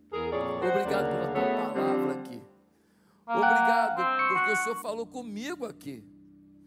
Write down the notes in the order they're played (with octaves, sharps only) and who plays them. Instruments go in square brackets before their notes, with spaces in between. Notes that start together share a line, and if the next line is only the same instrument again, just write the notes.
[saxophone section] E2 G#4 A#4
F2 A#2 G#4 C#5 D5
F#4 C5
D2 C#3 F#3 A#3 F#4 D5
A3 B3 F#4 G#4 A4 C#5
D3 F3 G3 C4
[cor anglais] A#3 [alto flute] F5
[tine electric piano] F#5 G5 F#6
[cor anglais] C4
[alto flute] C#6 [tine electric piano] C#7
[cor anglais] F#4